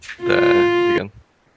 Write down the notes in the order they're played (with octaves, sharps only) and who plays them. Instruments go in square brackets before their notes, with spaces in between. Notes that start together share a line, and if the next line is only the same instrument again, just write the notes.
[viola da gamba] F4